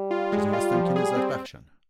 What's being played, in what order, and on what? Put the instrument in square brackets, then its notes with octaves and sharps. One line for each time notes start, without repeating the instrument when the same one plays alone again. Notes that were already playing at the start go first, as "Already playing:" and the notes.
Already playing: [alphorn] G3
[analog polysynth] F4
G#3
F4
F3
G#4
C4